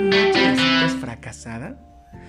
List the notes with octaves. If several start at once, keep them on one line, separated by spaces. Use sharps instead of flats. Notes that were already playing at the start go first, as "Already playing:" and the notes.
Already playing: G4
A3
G3 C4
E3